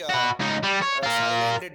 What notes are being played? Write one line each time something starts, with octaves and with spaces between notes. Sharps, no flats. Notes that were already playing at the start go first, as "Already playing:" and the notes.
F#4 B4
C#2 D#4
G3
C#5
F4 A#4